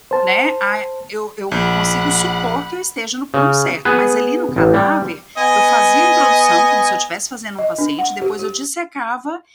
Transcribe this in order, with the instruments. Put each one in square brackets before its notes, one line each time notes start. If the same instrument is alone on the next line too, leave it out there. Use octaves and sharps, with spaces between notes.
[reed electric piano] C5 A5
[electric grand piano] A#1 [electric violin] F#5 B5
[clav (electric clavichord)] C#3
B3 G#4 B4
A1
G3
[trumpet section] B3 D#5 G#5
[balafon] D#5
D4
F#5
G4
G4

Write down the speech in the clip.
né, a, eu, eu consigo supor que eu esteja no plano certo, mas ali no cadáver, eu fazia a introdução como se eu estivesse fazendo um paciente, depois eu dissecava